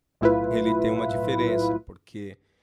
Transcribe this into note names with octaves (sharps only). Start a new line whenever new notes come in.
B1 A2 E4 F4 B4